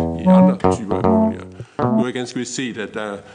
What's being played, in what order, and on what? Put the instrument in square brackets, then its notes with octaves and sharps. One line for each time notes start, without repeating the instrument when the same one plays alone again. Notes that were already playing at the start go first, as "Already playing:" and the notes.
Already playing: [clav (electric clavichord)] E2
[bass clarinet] F#3
[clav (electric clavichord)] F#2
F#2
[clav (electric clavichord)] F#2 [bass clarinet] A3
[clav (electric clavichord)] D3
[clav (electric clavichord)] B2 [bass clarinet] A3